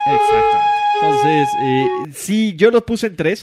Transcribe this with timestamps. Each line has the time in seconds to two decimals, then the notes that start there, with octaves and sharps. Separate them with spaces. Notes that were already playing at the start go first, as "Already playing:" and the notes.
Already playing: G#5
0.08 A4
0.18 G#4
0.27 A4
0.94 G#4
1.80 F#4